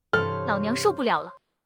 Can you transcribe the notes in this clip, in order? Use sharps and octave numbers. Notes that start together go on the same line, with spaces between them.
G2 C3 E3 A4 C5 C#5 F6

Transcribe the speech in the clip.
老娘受不了了！